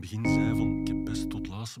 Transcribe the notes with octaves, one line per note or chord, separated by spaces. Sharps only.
G1 C4 D#4 C#7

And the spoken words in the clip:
begin zei van ik heb best tot laatste